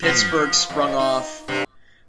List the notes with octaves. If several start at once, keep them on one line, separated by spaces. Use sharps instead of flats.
F3 B3
F2
D#4
G2 C3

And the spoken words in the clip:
Pittsburgh sprung off